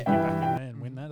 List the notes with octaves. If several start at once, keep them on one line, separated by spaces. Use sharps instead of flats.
G2 E3 G3 E5 G5
G5